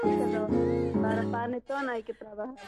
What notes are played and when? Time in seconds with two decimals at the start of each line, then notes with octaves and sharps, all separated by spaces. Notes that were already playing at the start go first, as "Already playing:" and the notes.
0.03 F#2 F3 G#3 D#4 G#4
0.48 F2 C#3 F3 A#3
0.94 G#2 F#3 C#4